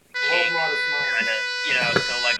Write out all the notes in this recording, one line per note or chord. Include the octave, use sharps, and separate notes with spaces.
B4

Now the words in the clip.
Love Cake, Modest kind of, you know, so like